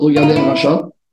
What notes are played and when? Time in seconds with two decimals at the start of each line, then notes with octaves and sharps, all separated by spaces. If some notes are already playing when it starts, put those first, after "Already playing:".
0.16 F4
0.23 D#4
0.29 B3
0.36 E4